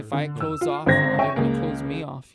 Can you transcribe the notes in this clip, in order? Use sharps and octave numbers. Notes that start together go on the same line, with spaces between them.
D3
E6
F4
G#1 D3 C4 C5 G#6 A#6
C#5 E5 G5 G#5 C#6
C#2 C#3 A#3